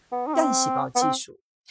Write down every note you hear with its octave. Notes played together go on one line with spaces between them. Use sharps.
B3
D#4
C4
B3
C4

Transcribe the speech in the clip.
干细胞技术，